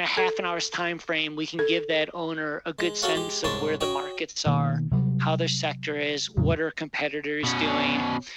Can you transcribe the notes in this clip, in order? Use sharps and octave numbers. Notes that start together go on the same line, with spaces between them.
A4
A4
G#3
F#4 G#4 A4 C#5 F5 F#5
G#3 G4
C2 G#2 C#5 D5 A5 C6
F#4 C#5 D#5 G5
B2 D#3 A#3
C3 F#3 G3
E2 A2 C#3 F#3
B2 C#4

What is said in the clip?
a half an hour's time frame we can give that owner a good sense of where the markets are how their sector is what are competitors doing